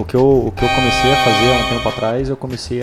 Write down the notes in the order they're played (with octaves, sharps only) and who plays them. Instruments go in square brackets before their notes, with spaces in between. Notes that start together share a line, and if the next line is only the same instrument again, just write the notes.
[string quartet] C3 D#5 C#6 [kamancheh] G5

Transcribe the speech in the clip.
O que, eu, o que eu comecei a fazer há um tempo atrás, eu comecei